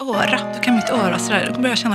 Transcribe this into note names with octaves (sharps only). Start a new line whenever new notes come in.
B2 G#3 D5
F#5
F5
E5
A#2 F#3 D#5